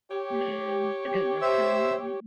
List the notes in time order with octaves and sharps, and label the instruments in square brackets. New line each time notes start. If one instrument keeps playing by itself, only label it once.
[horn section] G4 C#5
[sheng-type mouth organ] C5 E5 E6